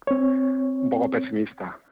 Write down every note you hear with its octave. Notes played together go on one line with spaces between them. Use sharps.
C4 C#5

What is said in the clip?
Un poco pesimista.